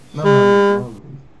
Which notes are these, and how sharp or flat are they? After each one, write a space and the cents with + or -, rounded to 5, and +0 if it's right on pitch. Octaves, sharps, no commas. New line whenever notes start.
G3 +45